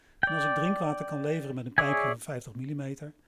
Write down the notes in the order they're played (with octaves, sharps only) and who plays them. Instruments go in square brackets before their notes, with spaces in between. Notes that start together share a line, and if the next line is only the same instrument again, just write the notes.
[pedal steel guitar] D5 G5
G#4 C#5 D5 E5 G#5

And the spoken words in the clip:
En als ik drinkwater kan leveren met een pijpje van 50 mm,